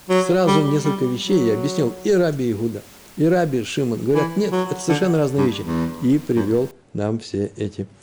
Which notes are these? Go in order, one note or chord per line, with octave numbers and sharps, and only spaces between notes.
F#3
G3
G3
F#3
E3
F#3
D3
G2
E2
F#2